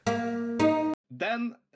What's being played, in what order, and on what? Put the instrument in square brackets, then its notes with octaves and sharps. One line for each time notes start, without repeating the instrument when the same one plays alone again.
[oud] A#3
D#4